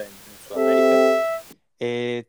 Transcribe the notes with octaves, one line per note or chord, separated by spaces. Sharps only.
C4 G4 A4 E5